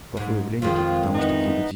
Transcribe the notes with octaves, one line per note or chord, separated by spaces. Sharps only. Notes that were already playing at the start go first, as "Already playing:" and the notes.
G#2
F2 D#3 F3 G#3 F4
E3 B3 D#4